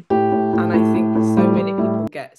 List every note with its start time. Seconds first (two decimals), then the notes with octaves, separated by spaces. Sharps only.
0.10 A2 G4
0.32 A2
0.53 A2
0.74 A2
0.94 A2
1.15 A2
1.37 G3
1.57 G3
1.78 A2 E4